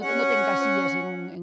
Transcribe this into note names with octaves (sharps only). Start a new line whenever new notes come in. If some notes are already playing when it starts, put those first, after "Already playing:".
C#4 F#5